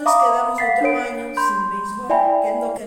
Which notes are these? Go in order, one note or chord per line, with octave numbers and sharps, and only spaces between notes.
E5 F5 A#5 B5 D6 D#6
F5 F#5 A6 B6 C7
D4 A#4 C#5 D7
B5 C6 G6
E4 D5 E5 G5 G#5 B5